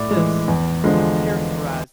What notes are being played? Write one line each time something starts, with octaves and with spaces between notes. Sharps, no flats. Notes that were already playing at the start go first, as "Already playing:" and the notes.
Already playing: A2 D5
G#3
E3
E2
D3 F3 G#3